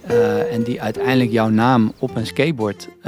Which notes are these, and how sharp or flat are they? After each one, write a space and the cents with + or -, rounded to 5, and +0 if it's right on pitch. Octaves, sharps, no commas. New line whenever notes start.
A#4 +45
G4 +20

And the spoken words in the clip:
en die uiteindelijk jouw naam op een skateboard